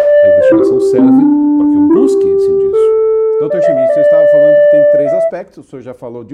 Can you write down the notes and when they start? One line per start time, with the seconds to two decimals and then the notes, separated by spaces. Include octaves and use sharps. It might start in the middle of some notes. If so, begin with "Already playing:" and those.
Already playing: D5
0.40 C5
0.52 E4
0.60 G4
0.79 G4
0.98 C4
1.18 D4
1.89 E4
1.96 G4
2.73 A4
3.50 D5
3.63 E5
3.76 E5
3.89 D5
5.05 E5